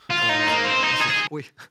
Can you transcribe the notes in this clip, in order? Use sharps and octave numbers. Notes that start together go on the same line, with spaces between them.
F4
D#4
A#3
C4
D#4
G#4